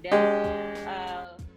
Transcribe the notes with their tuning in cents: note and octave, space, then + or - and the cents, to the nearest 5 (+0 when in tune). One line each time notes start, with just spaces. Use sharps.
G#3 -15 C#4 +45 G4 -10